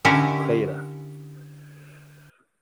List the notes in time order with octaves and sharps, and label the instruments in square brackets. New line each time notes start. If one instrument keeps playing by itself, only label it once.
[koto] D3 C#4 E4 G4 A#4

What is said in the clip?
可以的。